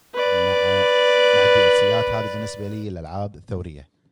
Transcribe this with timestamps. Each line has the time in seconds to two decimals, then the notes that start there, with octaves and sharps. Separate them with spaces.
0.15 B4 D5